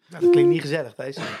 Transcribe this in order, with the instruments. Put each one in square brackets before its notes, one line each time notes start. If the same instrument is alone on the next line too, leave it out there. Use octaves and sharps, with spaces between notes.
[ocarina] F4